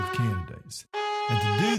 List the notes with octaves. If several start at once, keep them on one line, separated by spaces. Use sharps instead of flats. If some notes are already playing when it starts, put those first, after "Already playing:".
Already playing: F#4
G#4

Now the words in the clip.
of candidates. And to do